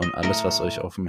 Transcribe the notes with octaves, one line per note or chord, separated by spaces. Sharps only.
D#5
A2 A3 A#4 D#5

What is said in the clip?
und alles, was euch aufm